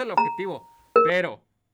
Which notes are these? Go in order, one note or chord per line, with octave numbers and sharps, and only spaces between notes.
A#5
A#4